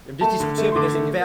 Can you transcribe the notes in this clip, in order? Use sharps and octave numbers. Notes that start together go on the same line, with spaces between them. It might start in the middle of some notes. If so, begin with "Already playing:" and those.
A3 A5
D3
A3
C6
D3 D6
A3